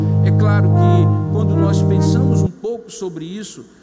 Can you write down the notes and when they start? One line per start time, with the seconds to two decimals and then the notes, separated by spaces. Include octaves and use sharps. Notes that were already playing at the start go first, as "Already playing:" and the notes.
Already playing: G#2 D#3
0.71 F4
1.11 G2 D#3
1.51 E4
1.92 D#4